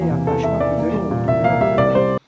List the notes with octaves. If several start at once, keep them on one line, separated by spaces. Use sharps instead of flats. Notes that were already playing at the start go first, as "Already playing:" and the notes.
Already playing: E2 E3 A#3
C3
E2 A4
E2 E5
E3 D5
A#3
G3
A#2
C2 E5
A#3 F5
G3 E5
C2 D5
G3 C5